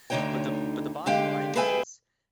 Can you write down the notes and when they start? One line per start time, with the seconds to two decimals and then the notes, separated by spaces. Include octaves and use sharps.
0.10 D2 D3 F3 D#4 C#5 G5
1.06 D3 G#3 G4 F5 G5
1.56 G#4 A4 B4 E5 G5 G#5